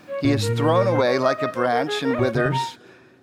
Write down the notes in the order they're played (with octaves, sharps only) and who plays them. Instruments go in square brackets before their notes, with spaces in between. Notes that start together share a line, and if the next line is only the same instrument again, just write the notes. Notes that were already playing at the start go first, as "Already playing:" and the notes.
[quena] C#5
[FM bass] A#2 [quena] C#5
[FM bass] G#2 [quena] A#4
[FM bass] A#2
[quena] A#4
A#4
C5
C#5
D#5
D#5
C5
A#4
G#4
A#4
D#5
[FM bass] A#2 [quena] C#5
[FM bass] C#3 [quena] D#5
[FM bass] C#3
[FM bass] C3 [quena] A#5